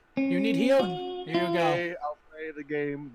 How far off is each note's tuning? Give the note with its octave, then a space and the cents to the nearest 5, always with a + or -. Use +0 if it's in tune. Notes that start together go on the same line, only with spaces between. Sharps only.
C#4 -35
F#4 -35
F4 -40